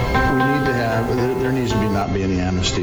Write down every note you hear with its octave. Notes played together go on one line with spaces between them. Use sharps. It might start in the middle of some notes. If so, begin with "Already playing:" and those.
Already playing: B2
C4
C4
C4
B2
B2
B2
A3